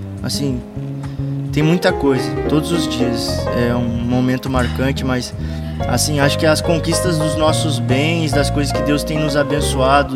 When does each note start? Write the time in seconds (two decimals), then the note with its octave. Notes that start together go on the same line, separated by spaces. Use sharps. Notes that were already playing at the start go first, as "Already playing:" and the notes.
Already playing: G2
0.34 G#3
0.76 C#3
1.19 C#3
1.60 F3 G4 A#4
1.82 A#4
1.88 F4 G#4
2.03 C#3 G#4
2.16 D#4 G4
2.36 G4
2.45 D#2 C#4 F4
2.72 C4 D#4
2.87 D#3
3.00 C#4 F4
3.28 F1 D#5
3.38 C#5
3.46 C5 D#5
3.70 G3
4.13 G#3
4.55 D#2
4.97 G#3
5.39 D#2
5.80 G1 C#5 F5
6.22 G1 C5 D#5
6.64 G1 A#4 C#5
6.92 C5 D#5
7.06 D#3
7.20 C5 D#5
7.48 A#2 C#5 F5
7.90 G#3 C#5 F5
8.32 A#1 C#5 F5
8.70 F5
8.74 A#2 C5 D#5
9.16 C#4 D#5
9.28 C#5
9.39 C5
9.50 A#4 C#5
9.58 C#2 G4
9.72 G#4
9.82 A#4
9.91 C5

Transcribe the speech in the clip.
assim, tem muita coisa. Todos os dias é um momento marcante, mas, assim, acho que as conquistas dos nossos bens, das coisas que Deus tem nos abençoado,